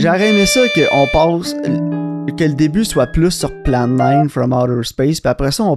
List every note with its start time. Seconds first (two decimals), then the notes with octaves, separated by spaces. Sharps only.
0.20 D5
1.44 D4
1.65 E3
1.92 G#4
2.93 G#6
3.40 G4
3.65 D#5
4.00 F5